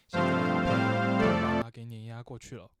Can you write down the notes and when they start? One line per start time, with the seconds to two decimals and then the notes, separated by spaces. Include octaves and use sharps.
0.12 G2 F3 A3 C4 C5 F5
0.65 A2 G3 C4 C5 F5
1.18 F2 F3 A3 A4 D5